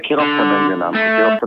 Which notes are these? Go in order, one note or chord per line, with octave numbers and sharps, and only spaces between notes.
D3
A3